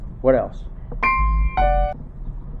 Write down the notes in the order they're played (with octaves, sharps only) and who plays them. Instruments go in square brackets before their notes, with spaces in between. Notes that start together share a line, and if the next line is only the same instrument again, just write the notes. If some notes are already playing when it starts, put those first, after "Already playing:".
[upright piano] C6 C7 D7
[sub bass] G#1
[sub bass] F1 [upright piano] D5 F#5